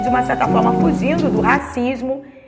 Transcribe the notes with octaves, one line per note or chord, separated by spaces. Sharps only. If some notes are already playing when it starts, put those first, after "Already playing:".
Already playing: F#5
C3
D#3 F#3
F#2
C#3 F3